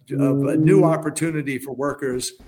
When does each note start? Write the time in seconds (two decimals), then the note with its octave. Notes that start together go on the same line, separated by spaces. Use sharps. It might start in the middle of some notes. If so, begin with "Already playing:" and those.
0.11 C#3
0.46 D#3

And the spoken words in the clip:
of a new opportunity for workers